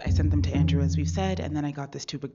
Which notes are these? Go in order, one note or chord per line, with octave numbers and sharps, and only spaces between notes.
C2 F2 G#2
F2 D#3 E3 C#4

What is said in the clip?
I sent them to Andrew, as we've said, and then I got this two book